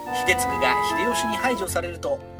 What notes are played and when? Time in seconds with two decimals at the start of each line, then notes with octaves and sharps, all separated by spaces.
0.06 B3 A5
0.34 B5
0.48 G#4
0.61 B5
0.89 E4 A5
1.11 G#5
1.30 E4 E5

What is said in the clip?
秀次が秀吉に排除されると